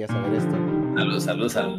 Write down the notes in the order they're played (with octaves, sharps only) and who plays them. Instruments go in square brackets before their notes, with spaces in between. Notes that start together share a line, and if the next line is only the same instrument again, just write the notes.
[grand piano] A#2
D#3 G3
D3 F3
D3 F3
D#3 G3
C3 D#3
G3
D3 F3
G3 A#3